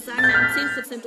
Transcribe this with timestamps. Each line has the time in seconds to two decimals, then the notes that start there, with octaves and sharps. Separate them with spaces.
0.18 A6
0.24 G6
0.29 B6
0.34 F6
0.40 B6